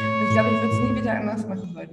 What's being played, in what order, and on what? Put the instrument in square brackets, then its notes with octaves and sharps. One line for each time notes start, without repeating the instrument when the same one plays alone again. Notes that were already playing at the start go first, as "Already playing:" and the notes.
Already playing: [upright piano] A2 [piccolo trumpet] C#5
[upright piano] A2
A2